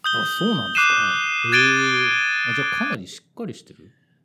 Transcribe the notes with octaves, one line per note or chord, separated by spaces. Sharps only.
D#6 G6 G7
D6 F#6 C7 D#7 E7
F#6 G#6 A6 D7 D#7 G7